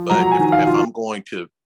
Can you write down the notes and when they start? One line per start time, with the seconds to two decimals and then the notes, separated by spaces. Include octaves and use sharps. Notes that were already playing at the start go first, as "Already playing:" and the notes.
Already playing: F3
0.10 F#3 A#5
0.21 A#5
0.31 G#5
0.39 D#3
0.52 F5
0.67 F4